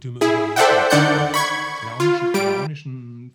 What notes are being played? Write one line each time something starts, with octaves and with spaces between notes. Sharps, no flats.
E4 G#4
A4 C5 D5 E5 F#5 G5
D3 D#3 D5 F#5 G6 C#7
B5 C#6 G#6
F4
G3 D7